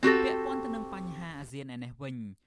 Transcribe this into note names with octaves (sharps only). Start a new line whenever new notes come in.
C4 F#4 G4 A4